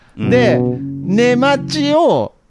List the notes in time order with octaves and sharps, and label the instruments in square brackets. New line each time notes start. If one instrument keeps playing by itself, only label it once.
[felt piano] F#2 [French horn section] B2
[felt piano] F#1
C#3
E3
F#2
F#1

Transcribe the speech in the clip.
うんで、寝待ちを、